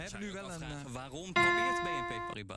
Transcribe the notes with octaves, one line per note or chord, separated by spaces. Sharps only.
F4